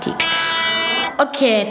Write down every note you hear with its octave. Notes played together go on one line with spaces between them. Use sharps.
E4